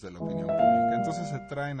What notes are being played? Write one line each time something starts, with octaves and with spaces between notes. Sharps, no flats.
E3 G#3
E5
A#2 F5
G3